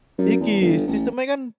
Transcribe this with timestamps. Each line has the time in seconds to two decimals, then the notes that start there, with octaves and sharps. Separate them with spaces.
0.18 F#2
0.40 E2
0.61 G1
0.87 A1